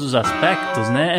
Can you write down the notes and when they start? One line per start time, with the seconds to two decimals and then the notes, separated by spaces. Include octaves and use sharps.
0.24 F#3 D#4 E4 G5 E6
0.67 C#5 B5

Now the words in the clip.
os aspectos, né,